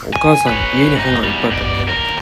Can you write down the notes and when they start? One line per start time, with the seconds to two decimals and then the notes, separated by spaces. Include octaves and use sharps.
0.13 G#5
0.47 B4 C#5
0.96 G#2 D#4
1.24 E2 G3
1.51 B2 D5
1.88 D#2 A#4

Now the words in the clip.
お母さん家に本がいっぱいあったんだけど